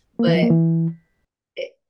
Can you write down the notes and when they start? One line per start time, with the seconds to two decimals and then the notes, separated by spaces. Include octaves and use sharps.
0.19 A#3
0.27 E3
0.35 F3
0.43 A#3
0.50 E3